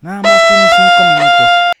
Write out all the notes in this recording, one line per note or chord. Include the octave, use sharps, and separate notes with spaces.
E5
F5
F5